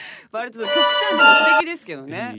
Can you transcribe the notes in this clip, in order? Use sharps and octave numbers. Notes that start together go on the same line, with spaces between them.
D5 B5 F#6
D#5 A5 F6